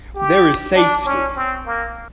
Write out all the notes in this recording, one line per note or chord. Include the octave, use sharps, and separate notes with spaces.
G4
D4
C#4
C4
A#3